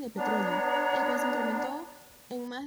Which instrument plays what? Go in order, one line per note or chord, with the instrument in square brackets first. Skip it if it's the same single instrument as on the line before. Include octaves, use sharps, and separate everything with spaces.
[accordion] B3 D4 [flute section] C#5 A#5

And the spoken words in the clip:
de petróleo, el cual se incrementó en más